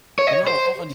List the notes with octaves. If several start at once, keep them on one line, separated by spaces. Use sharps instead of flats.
C#5
D#5
C#5
C5